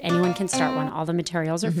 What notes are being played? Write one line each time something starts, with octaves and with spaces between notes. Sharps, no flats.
D4
A#3
C4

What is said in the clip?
Anyone can start one. All the materials are mm-hmm.